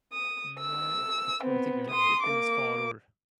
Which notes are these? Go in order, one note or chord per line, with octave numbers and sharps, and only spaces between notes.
D#6
E6
B3 C4
C6 D#6
A#3 D6